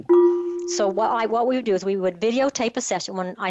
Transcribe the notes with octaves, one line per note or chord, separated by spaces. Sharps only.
F4 D6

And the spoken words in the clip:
No. So what I what we would do is we would videotape a session when I